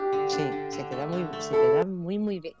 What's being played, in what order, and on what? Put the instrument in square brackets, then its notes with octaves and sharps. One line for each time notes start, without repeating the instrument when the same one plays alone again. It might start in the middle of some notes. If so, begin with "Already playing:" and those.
Already playing: [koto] D4 [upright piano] G4
[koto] D3
D4
D3
D3
A3
D3
A3
[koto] E4 [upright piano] A4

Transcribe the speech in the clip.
Sí, se te da muy, se te da muy, muy bien.